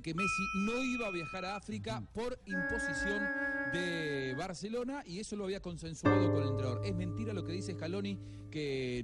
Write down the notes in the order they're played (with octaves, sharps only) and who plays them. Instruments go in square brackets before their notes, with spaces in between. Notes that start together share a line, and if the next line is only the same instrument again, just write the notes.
[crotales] E6 D#7
[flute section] C#4 D4 G#6
[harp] G#2 D4 C5